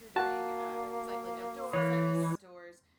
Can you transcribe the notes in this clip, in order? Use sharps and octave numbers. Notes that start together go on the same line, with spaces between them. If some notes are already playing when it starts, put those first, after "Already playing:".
A#3 F#4 A5
E3 C#5